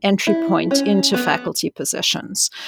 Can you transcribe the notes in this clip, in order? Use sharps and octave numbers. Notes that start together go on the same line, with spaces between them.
E4
C#4
B3